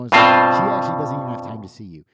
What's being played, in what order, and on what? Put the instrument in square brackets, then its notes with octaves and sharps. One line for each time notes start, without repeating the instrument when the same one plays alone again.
[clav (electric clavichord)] G2 B2 C4 F4 C5